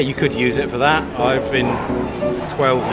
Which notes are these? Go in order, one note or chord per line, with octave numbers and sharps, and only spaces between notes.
D2 D3 F#3 C#4 G#4
A4
D2 D3 F#3 C#4
D2 D3 F#3 C#4
D2 D3 F#3 C#4 A4
C#5
C#2 B2 F#3 C#4
C#2 B2 F#3 C#4
B2 F#3 C#4 D5